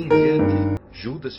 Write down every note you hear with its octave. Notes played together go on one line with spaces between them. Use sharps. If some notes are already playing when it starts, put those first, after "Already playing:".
Already playing: E3
D#3 A#4
G2